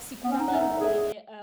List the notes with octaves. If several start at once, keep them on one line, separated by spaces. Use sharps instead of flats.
B3
C#4
D#4
F#5
C#4 E5
D#4
E5
G#4 E5